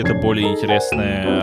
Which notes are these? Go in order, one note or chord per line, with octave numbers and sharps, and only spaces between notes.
F1 F#2 D4 C#5 G#6 C7
D#4 G#4 A4 A#5
A#4 C5 D5 F#5 G#5
D2 D#7 E7
F#3 G3 B3 C4 D4 E4